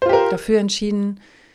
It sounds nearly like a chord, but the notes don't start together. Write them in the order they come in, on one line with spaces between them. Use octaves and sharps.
C5 F4 G4 A#4